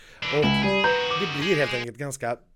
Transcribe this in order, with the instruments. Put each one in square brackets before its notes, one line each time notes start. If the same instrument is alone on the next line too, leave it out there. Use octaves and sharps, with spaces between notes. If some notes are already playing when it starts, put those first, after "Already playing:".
[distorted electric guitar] E3 D4
[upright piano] C#2 [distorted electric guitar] E4
[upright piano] G3 [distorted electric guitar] G#4
[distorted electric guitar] D#3 F#4 [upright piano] B4 A#5 G6
[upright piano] D6
[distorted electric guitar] G#3